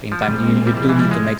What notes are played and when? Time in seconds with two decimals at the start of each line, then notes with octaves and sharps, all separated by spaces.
0.12 F3
0.22 A#2 G3 G#3 C4
0.66 C3 F3 G3 G#3 E4
0.77 G3
0.89 E3
1.00 G3
1.11 G#3